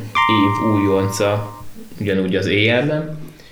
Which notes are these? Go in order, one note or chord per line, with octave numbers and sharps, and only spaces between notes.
A#5 C6 D6